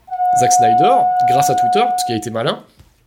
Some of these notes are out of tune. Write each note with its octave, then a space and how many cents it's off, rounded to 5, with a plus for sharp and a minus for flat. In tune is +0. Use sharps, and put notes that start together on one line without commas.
F#5 -30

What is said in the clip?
Zack Snyder, grâce à Twitter, parce qu'il a été malin,